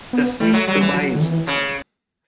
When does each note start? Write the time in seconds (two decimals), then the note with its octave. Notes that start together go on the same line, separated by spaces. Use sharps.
0.13 B3
0.40 G3 A3
0.54 F#3
0.67 F#3 G3
0.80 E3
0.94 F#3
1.15 D3
1.21 E3
1.47 C#3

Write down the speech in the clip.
das nicht beweisen kann,